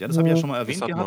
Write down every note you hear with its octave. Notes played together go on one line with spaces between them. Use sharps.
E3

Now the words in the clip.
Ja, das habe ich ja schon mal Das erwähnt hat gehabt.